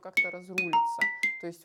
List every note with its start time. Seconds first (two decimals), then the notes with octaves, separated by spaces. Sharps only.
0.17 C#7
0.58 D#7
0.73 A#5
1.02 B6
1.23 C7